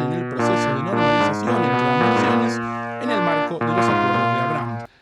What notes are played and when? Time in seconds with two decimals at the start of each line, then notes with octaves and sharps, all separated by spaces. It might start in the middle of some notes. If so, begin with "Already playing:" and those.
Already playing: B2
0.39 A#2 D4
0.92 A#2 D4
1.20 G#2
1.46 A#2 B3
1.73 B2
2.01 A#2
2.16 G#2
2.27 A#2
3.08 D4
3.61 A#2 F4
3.78 A#2
3.88 G#2
4.14 A#2